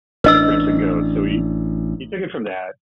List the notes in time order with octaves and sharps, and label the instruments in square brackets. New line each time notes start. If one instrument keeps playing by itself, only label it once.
[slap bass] A1 D4 [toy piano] B4 D#5 E6